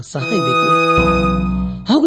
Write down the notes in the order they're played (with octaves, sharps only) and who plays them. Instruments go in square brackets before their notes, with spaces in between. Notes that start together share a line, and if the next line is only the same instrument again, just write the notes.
[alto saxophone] E3 [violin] D#6
[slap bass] B1 C#3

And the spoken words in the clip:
ಸಹಾಯ ಬೇಕು. ಹಾಗೂ